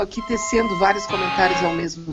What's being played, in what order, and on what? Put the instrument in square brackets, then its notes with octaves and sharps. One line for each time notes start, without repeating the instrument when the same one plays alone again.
[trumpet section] E5 C6
[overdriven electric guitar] D#3 C#4 [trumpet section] D#4 [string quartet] D#6
[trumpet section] C5 [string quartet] C#5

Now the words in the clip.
aqui tecendo vários comentários ao mesmo